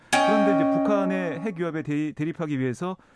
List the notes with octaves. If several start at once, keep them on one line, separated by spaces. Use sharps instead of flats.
C#4 D#5 G5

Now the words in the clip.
그런데 이제 북한의 핵 위협에 대립하기 위해서